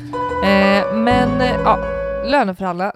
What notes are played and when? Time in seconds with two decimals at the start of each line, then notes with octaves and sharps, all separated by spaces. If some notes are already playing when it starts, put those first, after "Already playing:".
Already playing: B2 D4
0.13 B4 B5
0.29 B4 B5
0.45 C#5 C#6
0.61 D5 D6
1.10 A1 A2 E3 G#3 C#4 C#5 C#6
1.26 C#5 C#6
1.42 B4 B5
1.58 B4 B5
1.82 C#5 C#6